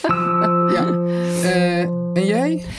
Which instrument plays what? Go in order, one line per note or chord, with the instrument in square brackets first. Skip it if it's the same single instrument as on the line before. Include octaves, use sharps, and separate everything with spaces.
[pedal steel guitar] F3 E6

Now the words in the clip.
ja. En jij?